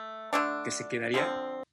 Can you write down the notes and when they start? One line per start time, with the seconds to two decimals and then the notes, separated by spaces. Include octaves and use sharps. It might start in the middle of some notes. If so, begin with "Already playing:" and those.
Already playing: A3
0.33 D3 A3 D4
1.14 D3 F3 C4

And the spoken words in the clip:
que se quedaría